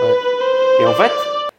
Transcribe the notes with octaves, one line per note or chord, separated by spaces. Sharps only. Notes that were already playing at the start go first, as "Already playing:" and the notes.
Already playing: B4
C5
D5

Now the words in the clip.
Ouais. Et en fait,